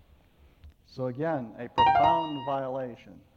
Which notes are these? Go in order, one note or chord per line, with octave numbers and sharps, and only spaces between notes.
A#5
G5
F5
A#5